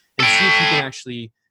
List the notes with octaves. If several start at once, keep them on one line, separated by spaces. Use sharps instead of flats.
A4 G5